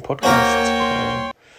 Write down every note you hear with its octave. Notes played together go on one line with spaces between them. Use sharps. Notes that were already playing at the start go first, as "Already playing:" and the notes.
D#2 A#3 F#4 A#4 C5 C#5 G5 G#5
C6